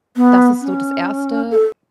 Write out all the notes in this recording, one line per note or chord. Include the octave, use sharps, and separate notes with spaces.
B3
C#4
A4